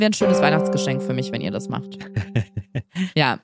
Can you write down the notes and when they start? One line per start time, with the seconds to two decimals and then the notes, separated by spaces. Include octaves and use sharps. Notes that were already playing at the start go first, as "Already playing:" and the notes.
0.20 G3 C5 D5 F#5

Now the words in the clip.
Wäre ein schönes Weihnachtsgeschenk für mich, wenn ihr das macht. ja.